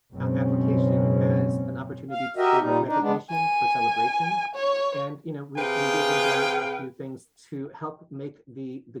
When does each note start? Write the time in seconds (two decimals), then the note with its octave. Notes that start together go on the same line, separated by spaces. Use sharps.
0.12 F#1 G#2 B2 C4 C#4
2.11 F5
2.37 F#4 G4 A#4 D#5 E5
2.58 A#2 G3 D#4
2.85 D4 D#4
3.00 G#3 B3 D4
3.30 G#5
4.55 C#5
5.57 C3 G#4 B4 F5 G5